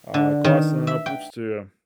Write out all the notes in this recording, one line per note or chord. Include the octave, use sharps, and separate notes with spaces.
D3
D#3
E5
G5